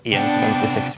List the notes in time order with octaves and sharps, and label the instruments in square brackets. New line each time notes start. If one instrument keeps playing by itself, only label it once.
[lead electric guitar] C3 F#5 [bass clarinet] B3 [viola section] D4 [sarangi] G5